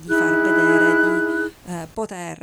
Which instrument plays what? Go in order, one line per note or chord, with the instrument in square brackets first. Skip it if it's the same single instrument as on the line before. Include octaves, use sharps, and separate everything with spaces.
[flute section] D#4 E4 G#4 F#6